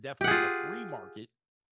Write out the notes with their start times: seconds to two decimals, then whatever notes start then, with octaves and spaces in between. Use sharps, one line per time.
0.21 G4
0.24 F#5
0.28 G#4
0.31 F4